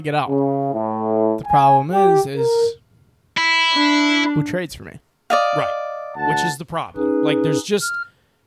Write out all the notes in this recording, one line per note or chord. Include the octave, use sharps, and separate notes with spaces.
C#3
A2
G#5
G4
A#4
E4
D4
D5 D#5 F5
D2 F#5 A5
C#4 D#4 G#4 B4
F6